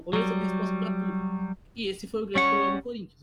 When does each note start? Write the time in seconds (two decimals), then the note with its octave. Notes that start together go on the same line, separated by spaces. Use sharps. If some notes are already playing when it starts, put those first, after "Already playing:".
0.13 F#3 G3
2.35 G3 C#4 C#5 F#5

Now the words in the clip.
O Palmeiras teve resposta para tudo. E esse foi o grande problema do Corinthians.